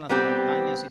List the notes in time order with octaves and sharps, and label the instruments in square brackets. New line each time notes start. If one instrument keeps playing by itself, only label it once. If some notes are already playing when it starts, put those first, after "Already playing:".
[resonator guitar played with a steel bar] G3 B3 C4 G4